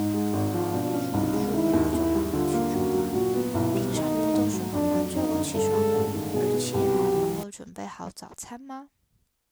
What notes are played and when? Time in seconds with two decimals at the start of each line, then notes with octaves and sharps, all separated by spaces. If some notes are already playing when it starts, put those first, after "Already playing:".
Already playing: G#2 D#4
0.14 G#3
0.33 G#1
0.54 F3
0.73 B2 D4
0.94 C#4
1.14 C2 D#4
1.33 G#3
1.54 D#3 E4
1.73 D#2
1.93 D#2 E4
2.14 G3
2.33 D3 F4
2.54 A#3
2.73 F#2 F#4
2.94 F#3
3.13 A#2 F#4
3.34 B3
3.54 B1 E4
3.74 G3
3.94 D#3 D#4
4.14 A3
4.33 G#2
4.53 F#3
4.73 F2 D4
4.94 F#3
5.14 F#1 D#4
5.34 D3
5.54 G2 A4
5.74 G#3
5.94 A1
6.14 D#3
6.33 B2 G#4
6.54 B3
6.74 C2 G4
6.94 F#3
7.14 E3